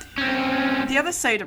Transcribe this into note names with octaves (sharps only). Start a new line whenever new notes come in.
C4 C#4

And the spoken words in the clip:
the other soda